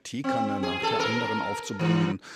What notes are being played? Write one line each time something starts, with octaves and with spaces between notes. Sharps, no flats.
C4
G#4
A4
A#4
E3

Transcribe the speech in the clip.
Teekanne nach der anderen aufzubrühen.